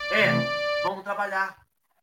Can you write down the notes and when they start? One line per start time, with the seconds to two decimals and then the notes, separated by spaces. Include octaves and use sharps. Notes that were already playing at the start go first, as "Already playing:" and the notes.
Already playing: D5
0.17 C3 E3 A3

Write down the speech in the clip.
É. Vamos trabalhar.